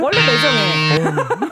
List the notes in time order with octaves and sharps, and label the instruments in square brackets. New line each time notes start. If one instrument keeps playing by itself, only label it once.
[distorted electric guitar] D#3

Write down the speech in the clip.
원래 매정해. 어.